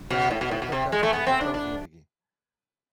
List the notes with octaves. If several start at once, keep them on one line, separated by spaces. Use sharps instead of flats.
B2
A2
B2
A2
B2
C3
G#3
A3
B3
C4
D4
D4